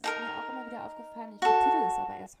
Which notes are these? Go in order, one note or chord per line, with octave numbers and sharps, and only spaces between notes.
D#4 G#4 A#4
F#4 A4